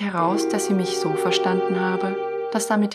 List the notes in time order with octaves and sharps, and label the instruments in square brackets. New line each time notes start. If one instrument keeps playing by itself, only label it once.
[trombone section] C#3 A#3 F#4 [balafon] E4 [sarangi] G4 [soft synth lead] A#4